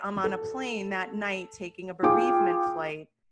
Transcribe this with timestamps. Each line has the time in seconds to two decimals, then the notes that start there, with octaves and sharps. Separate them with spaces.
0.24 A4
2.03 F4 G#4 G5 D6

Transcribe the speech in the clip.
i'm on a plane that night taking a bereavement flight